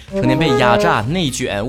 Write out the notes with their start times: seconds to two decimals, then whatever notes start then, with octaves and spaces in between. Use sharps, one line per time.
0.13 G3
0.25 D#4
0.36 E3
0.48 G#4
0.60 G#3